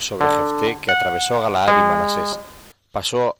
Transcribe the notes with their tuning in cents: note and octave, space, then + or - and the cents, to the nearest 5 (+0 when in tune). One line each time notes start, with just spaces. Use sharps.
D3 +5
F#5 -20
G#3 -30